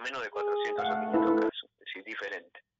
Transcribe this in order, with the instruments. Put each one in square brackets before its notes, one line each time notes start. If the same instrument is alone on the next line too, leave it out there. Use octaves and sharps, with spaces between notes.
[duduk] G#4
[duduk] A3 [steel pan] F5 F#5
[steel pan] E4 B4 E5 [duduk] A4